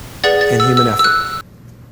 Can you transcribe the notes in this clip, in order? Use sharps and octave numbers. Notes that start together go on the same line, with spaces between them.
G#4 B4 D5 F#5 A6
A6
E6
E6
E6
F#6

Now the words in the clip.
and human effort.